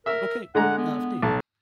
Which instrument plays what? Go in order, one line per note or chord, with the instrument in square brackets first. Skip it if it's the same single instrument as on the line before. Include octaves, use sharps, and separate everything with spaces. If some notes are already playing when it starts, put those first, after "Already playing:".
[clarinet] A#4 [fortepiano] E5 E6
[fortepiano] D3 G#3 A#5 [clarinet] F#5
[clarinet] B3
[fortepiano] B1 [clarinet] A5